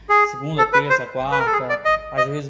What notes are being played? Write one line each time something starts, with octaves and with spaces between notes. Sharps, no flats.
G#4
A4
B4
C5
B4
A#4
A4
G#4
D5
D#5
D#5